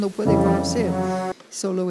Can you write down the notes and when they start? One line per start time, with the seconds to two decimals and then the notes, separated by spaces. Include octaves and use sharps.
0.24 F2 C#3 E3 G3
0.73 F#3